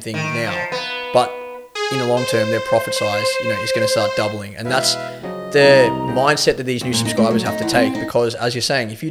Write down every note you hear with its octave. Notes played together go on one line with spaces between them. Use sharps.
D#3
F3
B3
G#4
C5
C5
B2 E3 G#3 B4 E5 F5
C#3 F3 F#3 D#5
C2 A#5
C#3 D#5 G5
F2
A#2
D#4
A3
F#3
D#4
E2
C4
D#4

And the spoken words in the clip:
thing now. But in the long term, their profit size, you know, is going to start doubling. And that's the mindset that these new subscribers have to take because as you're saying, if you